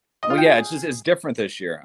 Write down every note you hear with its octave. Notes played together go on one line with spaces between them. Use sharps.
D#5
F4
G5
G#4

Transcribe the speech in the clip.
Well, yeah, it's just it's different this year.